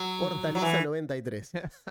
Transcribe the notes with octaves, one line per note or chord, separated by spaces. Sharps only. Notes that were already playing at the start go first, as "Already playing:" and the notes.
Already playing: F#3
F#3
E3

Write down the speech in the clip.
Hortaliza 93.